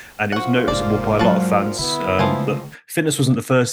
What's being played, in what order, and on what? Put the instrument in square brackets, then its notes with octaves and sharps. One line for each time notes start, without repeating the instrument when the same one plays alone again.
[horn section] A#2 F3 F4 [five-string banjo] F#4 F#5
[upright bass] F1 A#3 [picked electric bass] G#2 [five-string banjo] D5
[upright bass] F#3 G#3 [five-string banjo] F#4 F5 A5
[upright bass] D3 [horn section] B3 E4
[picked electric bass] C#3 G#3 A3 [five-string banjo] F3 F4 G#5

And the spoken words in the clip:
and it was noticeable by a lot of fans um, that fitness wasn't the first